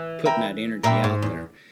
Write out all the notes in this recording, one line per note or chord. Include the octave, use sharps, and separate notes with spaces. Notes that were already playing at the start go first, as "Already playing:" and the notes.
Already playing: E3
A#4 E5 G5 B5
A#2 A#4 E5 G5 B5
G#2
E2